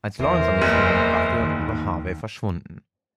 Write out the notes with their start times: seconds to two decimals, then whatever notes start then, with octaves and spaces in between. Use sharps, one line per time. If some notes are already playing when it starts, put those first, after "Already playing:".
0.20 E2 E3 A#4 C5
0.62 F#1
1.40 D#2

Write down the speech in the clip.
Als Lawrence am nächsten Morgen erwachte, war Harvey verschwunden.